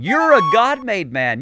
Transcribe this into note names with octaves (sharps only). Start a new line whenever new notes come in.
G5
A5
C#6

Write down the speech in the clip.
You're a God made man.